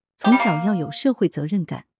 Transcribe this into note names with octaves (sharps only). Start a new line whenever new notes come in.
G4
G3
A#3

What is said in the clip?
从小要有社会责任感。